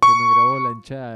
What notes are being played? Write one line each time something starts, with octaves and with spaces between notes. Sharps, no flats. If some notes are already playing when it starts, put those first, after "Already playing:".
C#6